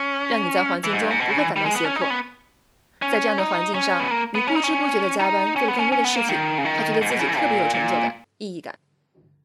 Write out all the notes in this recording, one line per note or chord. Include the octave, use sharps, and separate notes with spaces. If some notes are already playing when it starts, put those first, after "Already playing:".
Already playing: C#4
E3
G#2
G2
G#2
B2
C#3
E3
G3
G#3
B3
C#4
D#4
C#4
B3
C#4
D#4
C#4
B3
A#3
B3
C#4
D#4
C#4
D#4
C#4
B3
C#4
C#4
B3
A#3
D#3
C#3
D#3
G#2
B2
C#3
E3
A#2
A#2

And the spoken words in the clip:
让你在环境中不会感到胁迫。在这样的环境上，你不知不觉的加班，做了更多的事情，还觉得自己特别有成就感、意义感。